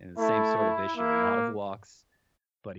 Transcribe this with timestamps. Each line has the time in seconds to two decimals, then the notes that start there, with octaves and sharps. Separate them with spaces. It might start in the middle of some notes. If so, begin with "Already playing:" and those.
0.18 A3 E4
0.57 E4
0.95 A#3 E4